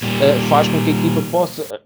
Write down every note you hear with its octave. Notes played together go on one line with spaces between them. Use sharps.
A#2 G3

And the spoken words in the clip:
uh, faz com que a equipa possa,